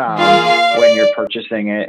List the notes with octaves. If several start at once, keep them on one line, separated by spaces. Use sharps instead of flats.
A#3 F4 G#4 F5
F5
D5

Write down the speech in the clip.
um, when you're purchasing it.